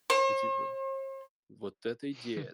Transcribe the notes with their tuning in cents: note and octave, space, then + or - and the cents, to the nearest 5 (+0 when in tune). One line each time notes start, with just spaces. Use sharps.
C5 +45